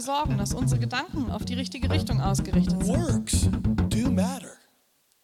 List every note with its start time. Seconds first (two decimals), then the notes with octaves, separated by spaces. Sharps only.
0.25 C#3
0.30 C3
0.40 C#3
0.50 D#3
0.61 C3
0.72 A#2
1.13 A2
1.27 F2
1.41 F#2
1.83 F2
1.90 F#2
1.97 A2
2.10 C3
2.25 C#3
2.38 D#3
2.53 F3
2.67 F3
2.80 F#3
2.94 A#2
3.09 A2
3.33 F2
3.42 F#2
3.53 F#2
3.64 A2
3.78 F2
3.92 A2
4.05 F#2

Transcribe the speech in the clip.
sorgen, dass unsere Gedanken auf die richtige Richtung ausgerichtet sind. Works do matter,